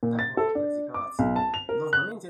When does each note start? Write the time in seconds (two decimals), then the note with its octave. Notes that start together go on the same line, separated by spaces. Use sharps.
0.03 A#2
0.19 A6
0.37 A4
0.55 D4
0.94 D6
1.19 B1
1.36 A5
1.54 F7
1.69 A#4
1.93 F#6